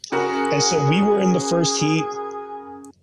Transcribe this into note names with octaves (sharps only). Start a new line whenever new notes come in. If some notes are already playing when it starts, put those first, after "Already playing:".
C#3 F#4 G#4 A#4